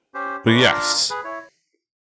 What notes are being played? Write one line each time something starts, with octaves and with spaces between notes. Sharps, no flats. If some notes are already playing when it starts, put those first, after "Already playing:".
C#4 G4 C5
A3 C#4 B4 D5
D4 F4 A#4
G#4 B4
E4 C#5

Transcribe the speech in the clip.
But yes,